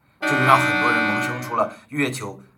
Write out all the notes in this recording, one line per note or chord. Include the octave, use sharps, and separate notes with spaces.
F#3 D4 D#4 F#4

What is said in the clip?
这就让很多人萌生出了月球